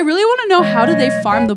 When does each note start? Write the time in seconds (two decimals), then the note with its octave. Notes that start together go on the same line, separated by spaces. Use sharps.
0.57 E3 G#3 C#5 D#5 C#6
0.82 B2 F#3 A3
1.29 F2 B3 B4 C#5 F#5 G#5